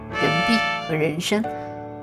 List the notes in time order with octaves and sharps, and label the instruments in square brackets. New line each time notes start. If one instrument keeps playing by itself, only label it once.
[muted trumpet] A4 [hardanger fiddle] D5 F5